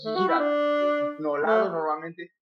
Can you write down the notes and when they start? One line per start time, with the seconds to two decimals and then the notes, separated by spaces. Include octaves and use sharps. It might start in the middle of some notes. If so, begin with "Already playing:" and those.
0.05 A3
0.15 F#4
0.28 E4
0.39 D4
1.45 A3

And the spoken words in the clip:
e girar. No lado, normalmente,